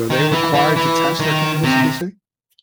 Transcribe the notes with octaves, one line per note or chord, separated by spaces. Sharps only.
D#3
E3
E3
E3
D#3
C3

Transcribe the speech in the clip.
Are they required to test their cannabis in DC?